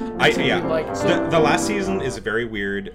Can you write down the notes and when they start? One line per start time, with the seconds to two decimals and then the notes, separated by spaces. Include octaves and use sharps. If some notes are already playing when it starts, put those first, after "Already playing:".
Already playing: A#1 A#2 A3
0.15 F3
0.27 A#3
0.35 C4
0.39 A#1 A#3
0.63 G3 C4
0.88 G2
1.00 D4
1.09 E4
1.13 G2 D4
1.37 E3 A#3
1.62 G3
1.86 G2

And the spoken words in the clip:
I, to yeah. Be like so. the, the last season is very weird.